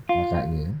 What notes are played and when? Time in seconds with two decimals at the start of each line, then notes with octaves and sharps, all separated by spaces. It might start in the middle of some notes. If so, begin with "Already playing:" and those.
0.09 F4